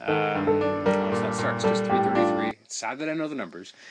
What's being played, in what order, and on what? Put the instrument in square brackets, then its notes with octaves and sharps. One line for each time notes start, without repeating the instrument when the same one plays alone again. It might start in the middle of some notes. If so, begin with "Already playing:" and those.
[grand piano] D#3 [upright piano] A4
[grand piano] G2
[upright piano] A4
[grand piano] D4
[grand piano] G3 [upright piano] A#4
[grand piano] A#2
A#2
[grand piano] G3 [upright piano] A4
[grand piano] A2 [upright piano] G4
[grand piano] D4 [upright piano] F4